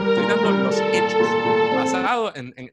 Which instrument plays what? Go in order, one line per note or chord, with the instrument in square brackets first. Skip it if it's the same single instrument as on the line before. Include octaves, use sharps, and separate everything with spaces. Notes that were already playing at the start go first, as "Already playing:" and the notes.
Already playing: [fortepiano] G3 [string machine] A#4
[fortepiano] A#2
G3
[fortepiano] G3 [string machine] A4
[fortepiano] A#2
A#2
A#2
C4